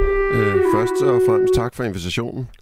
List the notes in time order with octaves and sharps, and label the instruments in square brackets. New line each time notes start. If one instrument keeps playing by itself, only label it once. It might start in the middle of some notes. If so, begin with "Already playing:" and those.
Already playing: [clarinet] G4
F#4
E4
F#4
F#4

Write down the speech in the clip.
Øh, først og fremmest tak for invitationen.